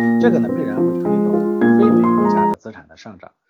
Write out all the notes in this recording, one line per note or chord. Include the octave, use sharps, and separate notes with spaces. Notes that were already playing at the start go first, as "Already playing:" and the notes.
Already playing: A#2 A#6
F3
C4
F3
G#3
F4
A#2 G#6
D#6
F3
C6
G#3
A#5
A#5